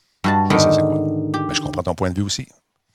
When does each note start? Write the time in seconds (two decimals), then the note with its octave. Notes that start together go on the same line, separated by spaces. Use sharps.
0.24 G2 F#4 A5
0.50 G#2 D3 D#3 B3
1.34 G4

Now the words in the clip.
Je sais c'est quoi. Mais je comprends ton point de vue aussi.